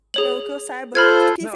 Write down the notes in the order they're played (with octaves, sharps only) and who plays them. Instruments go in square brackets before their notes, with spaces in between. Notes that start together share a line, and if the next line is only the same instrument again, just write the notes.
[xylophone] G#4 C#5 F#7
[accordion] F4 A4 C5 [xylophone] B5 F6 G#6